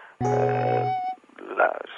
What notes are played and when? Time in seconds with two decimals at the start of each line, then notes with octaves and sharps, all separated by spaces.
0.21 B2 G#4 F#5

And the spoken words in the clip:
eh, la-